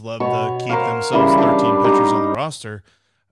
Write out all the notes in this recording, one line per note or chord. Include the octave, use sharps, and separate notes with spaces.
B2 C#5
A#4 C5 C#5 F5
C#3 E3 G3 B4
D4 B4 F5 G5
D#4 G4 F5 A#5